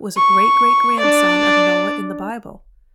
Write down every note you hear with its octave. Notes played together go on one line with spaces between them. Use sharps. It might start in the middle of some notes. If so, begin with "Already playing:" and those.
C#6
D4 D5